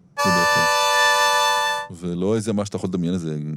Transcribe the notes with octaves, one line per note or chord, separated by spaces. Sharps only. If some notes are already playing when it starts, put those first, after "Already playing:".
B4 D5 A5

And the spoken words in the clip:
בדרך כלל. ולא איזה מה שאתה יכול לדמיין, איזה